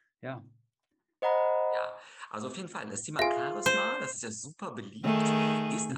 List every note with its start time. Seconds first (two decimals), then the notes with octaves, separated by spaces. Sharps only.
1.22 C5 D#5 F#5 A#5 B5
3.19 F4 G#4 E5 G#5 C6
3.66 C5
5.03 D#3 A3 G#4